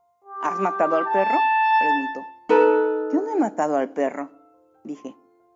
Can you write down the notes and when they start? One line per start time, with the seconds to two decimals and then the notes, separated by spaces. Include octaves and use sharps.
0.24 G4
1.06 A5
2.49 D#4 A4 B4